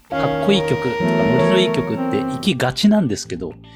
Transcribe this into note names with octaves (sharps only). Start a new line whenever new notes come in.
D#3 C#4 F5
A#4
E3 F#3 A3 B3
F#3 C#5
C4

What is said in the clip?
かっこいい曲とかノリのいい曲って行きがちなんですけど、